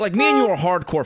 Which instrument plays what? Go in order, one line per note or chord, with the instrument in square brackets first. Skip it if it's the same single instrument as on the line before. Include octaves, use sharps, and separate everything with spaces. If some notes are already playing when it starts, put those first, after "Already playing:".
[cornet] G#4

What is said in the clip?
like me and you are hardcore